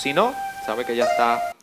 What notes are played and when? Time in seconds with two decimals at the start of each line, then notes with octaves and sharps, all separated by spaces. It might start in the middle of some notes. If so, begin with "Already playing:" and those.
Already playing: G5
1.01 D#5
1.07 F5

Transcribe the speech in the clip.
Si no, sabe que ya está,